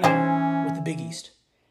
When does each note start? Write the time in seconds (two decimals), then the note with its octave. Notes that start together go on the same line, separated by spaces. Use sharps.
0.04 E3 C#4 D#4 G4 C5 G#5